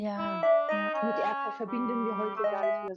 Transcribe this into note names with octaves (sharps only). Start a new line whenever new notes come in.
E4
D4 E5
D#4 D#5
C#4
G3
A3
G#3 D#5
E5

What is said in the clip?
ja, ja. mit Ernte verbinden wir heute gar nicht mehr